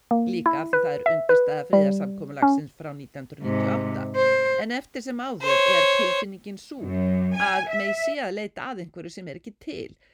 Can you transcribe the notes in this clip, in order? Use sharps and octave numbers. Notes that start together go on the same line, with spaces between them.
A#3
E4
B4
E5
B4
G3
C#4
G#2 C3
C5
C5 C#5
F#2
G#5
E5